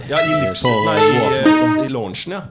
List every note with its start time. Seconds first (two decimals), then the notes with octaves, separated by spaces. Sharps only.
0.16 E5
0.65 B5
0.97 A4
1.45 D#4